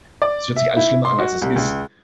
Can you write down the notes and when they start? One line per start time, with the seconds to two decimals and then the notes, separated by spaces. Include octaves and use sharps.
0.22 D5
0.56 E5
0.77 E4
1.05 C6
1.18 F#4
1.42 C2
1.56 C#2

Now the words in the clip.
Es hört sich alles schlimmer an, als es ist.